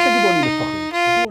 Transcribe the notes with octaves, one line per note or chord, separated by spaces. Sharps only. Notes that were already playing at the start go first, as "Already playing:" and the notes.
Already playing: F4
D#4
F4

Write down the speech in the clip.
תגידו אני מפחד, תגידו